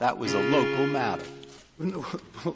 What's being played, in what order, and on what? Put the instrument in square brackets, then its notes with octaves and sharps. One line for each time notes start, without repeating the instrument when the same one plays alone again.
[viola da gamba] C#3 F4